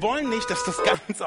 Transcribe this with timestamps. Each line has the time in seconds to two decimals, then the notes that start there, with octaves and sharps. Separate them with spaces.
0.25 B4 D#6
0.78 A4 C5 C#6 D#6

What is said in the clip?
wollen nicht, dass das Ganze